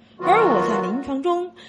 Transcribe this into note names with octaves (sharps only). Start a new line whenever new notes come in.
D#3 F#3 B3 F4 F#4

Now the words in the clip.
而我在临床中